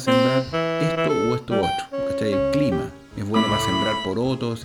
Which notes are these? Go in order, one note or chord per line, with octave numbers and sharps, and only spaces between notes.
C4
E3
E3
A4
G3
G5
C#4
C#4
G4
A2 B5 D6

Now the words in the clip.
sembrar esto o esto u otro. ¿cachai? El clima es bueno para sembrar porotos,